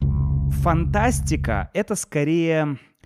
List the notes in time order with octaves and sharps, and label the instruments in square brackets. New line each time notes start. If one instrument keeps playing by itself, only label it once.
[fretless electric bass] F1 C#2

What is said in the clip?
фантастика— это скорее